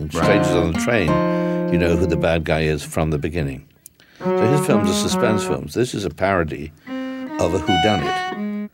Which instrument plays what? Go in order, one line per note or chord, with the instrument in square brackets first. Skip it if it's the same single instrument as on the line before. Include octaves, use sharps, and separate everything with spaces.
[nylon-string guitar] D3 F3 A#3 D#4
A#3
F3 D#4
[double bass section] F#3
G#3
F#3
[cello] C4
D#4
F#5
F#4
G#3